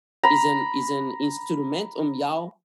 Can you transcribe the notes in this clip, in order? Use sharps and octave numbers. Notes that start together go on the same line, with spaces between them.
A#5 B5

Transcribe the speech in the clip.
is, een, is een instrument om jou